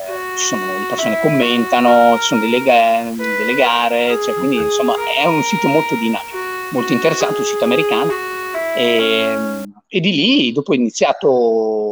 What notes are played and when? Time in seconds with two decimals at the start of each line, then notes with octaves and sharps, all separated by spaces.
0.08 F#4
0.98 E4
1.42 F#4
1.87 A#4
2.31 A#4
3.20 B4
3.65 A#4
4.09 G#4
4.54 G#4
4.98 A#4
6.32 F#4
6.76 F#4
7.21 G#4
7.65 G#4
8.10 F#4
8.54 E4
8.99 C#4